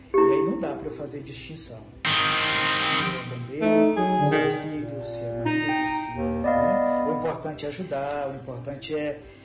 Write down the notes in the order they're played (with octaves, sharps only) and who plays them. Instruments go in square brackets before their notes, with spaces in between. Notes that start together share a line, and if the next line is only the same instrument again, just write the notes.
[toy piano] E4 G4
[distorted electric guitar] D#3 C4
[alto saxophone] A3 [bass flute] D#4
[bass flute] F#3 [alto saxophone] G#4
[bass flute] D3
[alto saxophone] D#3 [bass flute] G#4
[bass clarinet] A#2
D#4
[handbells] G5
[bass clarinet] D#2
[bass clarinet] B3 [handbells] D5 D#5 F5